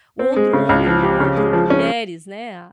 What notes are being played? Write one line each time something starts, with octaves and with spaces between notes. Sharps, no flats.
C4
G#3
C#3
C#2
F3
G4
C#3
G#3
F3
C#4